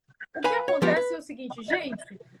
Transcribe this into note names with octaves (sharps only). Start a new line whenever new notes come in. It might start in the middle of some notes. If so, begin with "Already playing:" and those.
B4 F5 G#5 B5
C#5
F3 G#3 B3 D4 F4 G4
B4